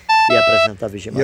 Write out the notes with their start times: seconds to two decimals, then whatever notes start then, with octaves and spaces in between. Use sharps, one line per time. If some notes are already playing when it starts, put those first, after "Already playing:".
0.09 A5
0.30 E5